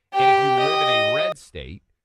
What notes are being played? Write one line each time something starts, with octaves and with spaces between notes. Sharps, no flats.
G4 G5
D#5